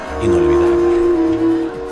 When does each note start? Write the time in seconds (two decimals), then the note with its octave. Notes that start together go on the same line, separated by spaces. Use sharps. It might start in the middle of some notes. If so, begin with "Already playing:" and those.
0.20 F4
1.15 E4
1.38 E4